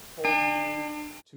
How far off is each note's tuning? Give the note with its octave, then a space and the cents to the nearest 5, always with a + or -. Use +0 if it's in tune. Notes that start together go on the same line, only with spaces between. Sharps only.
D4 +35 G#5 -45